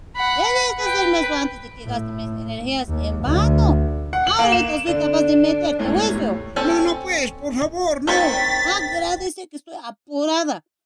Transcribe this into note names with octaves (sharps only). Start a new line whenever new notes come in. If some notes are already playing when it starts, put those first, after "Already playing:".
F#5 B5
B4 G5
A2
D#2
D2
F#5
F#7
A#3
E7
D3 D4 E7
E2 G#2 A3 C#5
A2 G4
C4 C#4 A4
D#3 C4 C#5 A6 B6